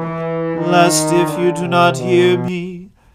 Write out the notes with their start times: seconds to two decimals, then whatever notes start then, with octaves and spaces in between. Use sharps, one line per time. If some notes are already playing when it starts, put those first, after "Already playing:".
Already playing: E3
0.56 D#3
1.27 D3
1.63 C3
1.98 B2